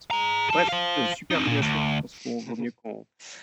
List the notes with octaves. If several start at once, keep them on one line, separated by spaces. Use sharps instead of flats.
G#4 A#5
G4 A5
C5 F5
C4 D#4
A#2
D2